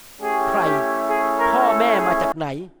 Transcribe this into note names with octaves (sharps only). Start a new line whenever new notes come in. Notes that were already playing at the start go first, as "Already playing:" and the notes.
A3 C#4 E4 G4 G#4
G4
G#4
A#4
A4
G#4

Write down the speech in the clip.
ใครพ่อแม่มาจากไหน